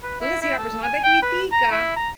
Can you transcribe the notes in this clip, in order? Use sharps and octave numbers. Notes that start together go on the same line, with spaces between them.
B4
E4
E4
A4
G#5
G5
B4
A#5
E4
A#5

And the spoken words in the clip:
Entonces, si la persona te critica,